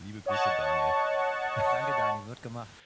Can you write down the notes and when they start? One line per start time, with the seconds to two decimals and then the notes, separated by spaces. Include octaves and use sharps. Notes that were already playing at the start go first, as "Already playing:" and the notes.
0.26 C#5 D#5 F#5 A5 C#6